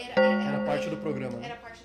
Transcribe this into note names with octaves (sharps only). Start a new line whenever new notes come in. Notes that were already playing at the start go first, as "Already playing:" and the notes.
G#3 C5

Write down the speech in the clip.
Era, era, Era parte do programa, né? Era parte